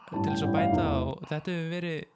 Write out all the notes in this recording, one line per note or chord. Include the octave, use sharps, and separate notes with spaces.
A1 G2 E3 A5
G5
A1 G2 E3 G5
F5
F1 E2 E3 E5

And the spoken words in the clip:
til þess að bæta og þetta hefur verið